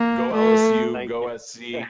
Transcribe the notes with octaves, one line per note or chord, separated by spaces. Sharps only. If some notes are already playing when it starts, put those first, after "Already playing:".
Already playing: A#3
A3